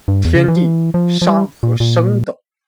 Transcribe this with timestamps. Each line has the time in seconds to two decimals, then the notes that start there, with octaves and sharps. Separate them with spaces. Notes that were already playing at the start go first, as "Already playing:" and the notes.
0.08 G2
0.25 E2
0.36 C#3
0.48 E3
0.56 F3
0.65 E3
0.94 F3
1.22 F3
1.29 G3
1.63 A#2
1.80 A#2